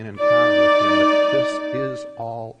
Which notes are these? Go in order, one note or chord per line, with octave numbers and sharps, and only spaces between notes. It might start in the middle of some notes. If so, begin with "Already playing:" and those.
D#4 D5